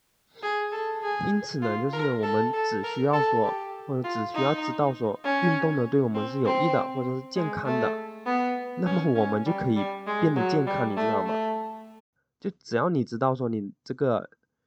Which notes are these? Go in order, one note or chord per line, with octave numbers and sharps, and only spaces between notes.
G#4
A4
G#4
F4
A#4
A4
A4
A#4
A4
G4
F4
D#4
C#4
C4
C4
G#3
A3
B3
C#4
C#4
G3
G3
G#3
F#3
G3
A3
A3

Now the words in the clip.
因此呢，就是我们只需要说，或者只需要知道说，运动呢对我们是有益的，或者说是健康的，那么我们就可以变得健康，你知道吗？就只要你知道说你这个，